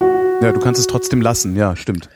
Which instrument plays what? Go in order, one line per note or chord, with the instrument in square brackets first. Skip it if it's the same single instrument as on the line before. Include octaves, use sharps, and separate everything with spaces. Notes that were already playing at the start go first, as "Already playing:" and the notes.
[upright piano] F#4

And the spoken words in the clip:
Ja, du kannst es trotzdem lassen, ja, stimmt.